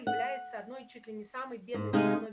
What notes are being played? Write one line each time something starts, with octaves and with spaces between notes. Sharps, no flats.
F#5
G#2
C3 G#3 D#4 G#4 F5